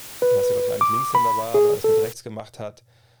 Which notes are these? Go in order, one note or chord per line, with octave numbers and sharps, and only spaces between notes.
B4
D6
B5
G#4
A4